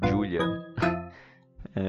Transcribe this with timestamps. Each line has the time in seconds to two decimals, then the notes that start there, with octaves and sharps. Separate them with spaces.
0.02 A#1 G2 B3 F4
0.39 F2 E3 D#5 G#6
0.82 F2 E4 F4 E5 A5 D#6